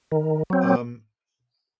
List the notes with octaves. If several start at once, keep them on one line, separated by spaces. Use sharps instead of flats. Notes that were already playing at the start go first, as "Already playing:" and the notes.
D#3
F#3 C4